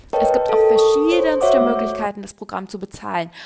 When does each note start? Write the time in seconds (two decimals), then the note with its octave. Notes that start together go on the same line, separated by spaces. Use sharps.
0.13 A#4 B4 C#5 D#5 G5 A5
0.49 A4 A5
0.76 C#6 D#6
1.12 C5 C#5
1.41 F#4 C#5 E5 F#5 D6
1.56 A3 F#4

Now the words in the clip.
Es gibt auch verschiedenste Möglichkeiten, das Programm zu bezahlen.